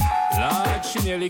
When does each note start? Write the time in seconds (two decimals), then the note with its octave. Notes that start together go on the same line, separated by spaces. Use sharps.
0.01 G#5
0.11 F#5 A5